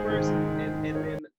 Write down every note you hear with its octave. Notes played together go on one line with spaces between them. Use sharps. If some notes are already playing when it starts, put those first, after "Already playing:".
Already playing: G#2 G#4 C5
D#3
G#2
D#3
G#2
D#3
A#4 C#5